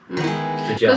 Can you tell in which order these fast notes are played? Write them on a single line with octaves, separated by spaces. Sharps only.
D#3 B3 E4 G#3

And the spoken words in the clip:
嗯，就这样。